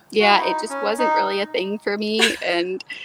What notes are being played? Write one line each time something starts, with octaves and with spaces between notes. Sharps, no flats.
F#4
E4
D#4
C#4
D#4